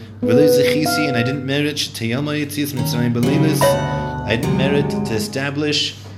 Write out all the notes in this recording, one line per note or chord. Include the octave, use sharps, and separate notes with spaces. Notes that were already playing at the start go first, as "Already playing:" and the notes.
B3
F5
D#3 C#4
C#3 F#3 G3
D2 B2 C#5 E5 F#5 A5 B5
D2 C3 F#3 G#3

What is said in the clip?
V'lo zechisi, and I didn't merit. I didn't merit to establish